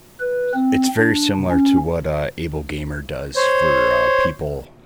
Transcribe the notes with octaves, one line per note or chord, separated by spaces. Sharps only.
B4
C4
D4
C#4
C5 C#5